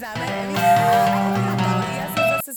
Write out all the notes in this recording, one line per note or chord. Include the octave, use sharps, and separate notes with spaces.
E3
G3
F3
D#3
G3
G3
B2
F#3
E3
E5